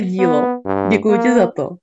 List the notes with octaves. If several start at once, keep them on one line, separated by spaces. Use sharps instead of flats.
B3
G2
A#3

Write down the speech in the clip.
dílo. Děkuji ti za to.